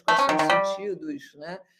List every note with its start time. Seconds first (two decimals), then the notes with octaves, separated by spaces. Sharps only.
0.08 A3
0.19 C#4
0.29 D#3
0.39 D#3
0.50 G3